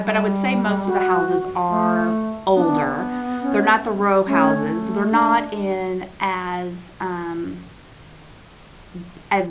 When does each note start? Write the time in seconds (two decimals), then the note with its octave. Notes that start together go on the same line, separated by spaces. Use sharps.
0.01 G3
0.86 F#4
1.71 A3
2.56 B3 D4
2.70 B3
3.42 C#4
4.27 A3 C#4
5.12 D4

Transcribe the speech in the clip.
but I would say most of the houses are older. They're not the row houses. They're not in as um, as